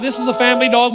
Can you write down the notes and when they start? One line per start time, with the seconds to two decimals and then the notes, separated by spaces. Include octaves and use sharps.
0.01 A#4
0.07 G#4
0.14 E5
0.20 A4
0.27 C5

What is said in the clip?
This is a family dog,